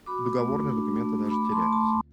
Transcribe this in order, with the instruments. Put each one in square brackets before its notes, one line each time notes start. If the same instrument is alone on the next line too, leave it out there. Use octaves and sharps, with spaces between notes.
[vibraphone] F#4 B5 D6
A3
D4
A3
A3 B5 D6
D6
A5 C6
A3
A5 C6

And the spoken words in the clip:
договорные документы даже теряются.